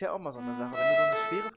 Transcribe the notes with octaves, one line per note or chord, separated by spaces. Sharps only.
B3
E5
A4